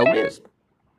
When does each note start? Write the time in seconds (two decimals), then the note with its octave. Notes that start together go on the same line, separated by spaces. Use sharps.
0.01 D5
0.06 E5
0.11 F4
0.16 C#5